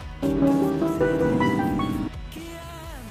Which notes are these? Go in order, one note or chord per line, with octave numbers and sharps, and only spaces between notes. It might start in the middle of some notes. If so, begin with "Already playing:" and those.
D#3 G3 C#4
C#3 E3
C#4
G4
E4
D#3 G3 B4
C#3 E3
A#2 C#3 B4
G#2 B2
G2 A#2 B5
G5
C#6